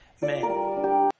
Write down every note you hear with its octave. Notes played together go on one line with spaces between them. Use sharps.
F4 D5
A#4
G3
D4
G4